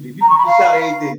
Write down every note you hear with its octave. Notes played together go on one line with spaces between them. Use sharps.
A#5
C#6
B5
F5